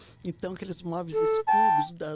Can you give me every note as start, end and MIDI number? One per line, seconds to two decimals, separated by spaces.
1.13 1.40 69
1.48 1.80 79
1.48 1.81 81